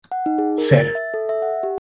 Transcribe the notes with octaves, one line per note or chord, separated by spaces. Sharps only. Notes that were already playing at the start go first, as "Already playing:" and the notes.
F#5
D#4
G#4
A#4
A6
E5
A4
E5
F#5
G4